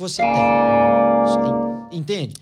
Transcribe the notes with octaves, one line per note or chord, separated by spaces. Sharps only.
C#2 G#2 A#3 D5 F5 G#5